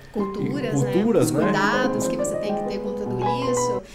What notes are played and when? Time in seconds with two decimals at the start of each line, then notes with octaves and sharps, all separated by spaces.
0.19 G3 C6
0.40 D3
0.60 B3
0.81 B3
1.01 B3
1.22 D#3
1.42 G#3 C6
1.58 B5
1.63 D#3
1.73 C5
1.84 C4
2.04 F3 C5
2.19 D5
2.24 C4
2.34 D#5
2.45 G#3 G5
2.65 B3
2.85 B3
3.06 B2
3.22 G#5
3.26 B3 B5
3.42 C6
3.47 B3
3.57 B5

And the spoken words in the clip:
Culturas, e, culturas né? Os cuidados né? que você tem que ter com tudo isso.